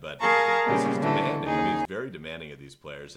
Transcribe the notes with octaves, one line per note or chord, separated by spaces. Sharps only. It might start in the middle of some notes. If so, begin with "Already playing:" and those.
G#4 A#4 F5 A5 A#5 C#6
A#2 C#3 G3 G#3 B3
D3 E3 A3 A4
D#2 C#3 D#4 G#4 G#5